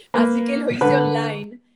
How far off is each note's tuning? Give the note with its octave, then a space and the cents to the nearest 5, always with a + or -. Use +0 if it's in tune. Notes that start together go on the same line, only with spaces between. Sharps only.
A#3 +0 B4 +0
D3 +0 B4 +0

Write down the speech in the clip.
Así que lo hice online.